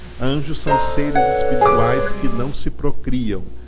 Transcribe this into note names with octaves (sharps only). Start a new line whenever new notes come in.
D3 A3 C4 C5 D#5 A#5
B4 C#5 F#5
F2 D3 G4 G#4 D6
C3 G3 G#3